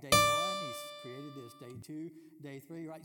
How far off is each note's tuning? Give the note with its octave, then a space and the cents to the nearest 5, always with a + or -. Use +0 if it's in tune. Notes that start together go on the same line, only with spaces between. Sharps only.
D5 +5